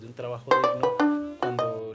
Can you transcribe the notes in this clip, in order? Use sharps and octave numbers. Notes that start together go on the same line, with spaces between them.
C5
D5
B4
D4
F#4
D#5